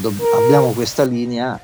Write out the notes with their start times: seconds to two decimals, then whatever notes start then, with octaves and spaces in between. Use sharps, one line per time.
0.22 A#4